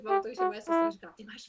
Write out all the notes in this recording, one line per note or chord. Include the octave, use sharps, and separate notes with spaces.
G4
F#4
E4